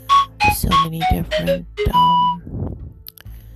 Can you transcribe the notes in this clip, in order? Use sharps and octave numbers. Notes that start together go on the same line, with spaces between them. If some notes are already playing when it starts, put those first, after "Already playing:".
C#6
G#5
C#6
F#5
D#5
C#5
G#4
B5